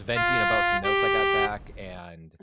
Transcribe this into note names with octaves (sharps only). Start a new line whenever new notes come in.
F4
G4